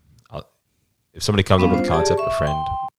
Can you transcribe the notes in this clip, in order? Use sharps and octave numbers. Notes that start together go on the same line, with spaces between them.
G3 B3 C#4 D4 F5
F4 C5
G4 G#4 D5 A5
E5 C#6
G5 C6